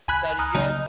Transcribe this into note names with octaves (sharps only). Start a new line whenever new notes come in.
C#2 G#5 B5 F#6
A#5 D#6 F6
C#3 F#3 A#3 D#4